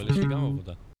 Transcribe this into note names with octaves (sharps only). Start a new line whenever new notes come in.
C#3
G3
C#3